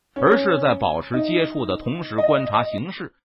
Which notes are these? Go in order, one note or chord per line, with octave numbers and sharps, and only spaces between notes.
C#4
D#4
D#5